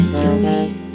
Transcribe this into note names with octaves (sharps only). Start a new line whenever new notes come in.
D3
D#3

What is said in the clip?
友谊